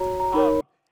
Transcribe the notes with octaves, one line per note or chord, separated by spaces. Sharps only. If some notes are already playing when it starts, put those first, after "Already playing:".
Already playing: F#4 C#5 A#5
A#5
D#4 A#4 C#5 B5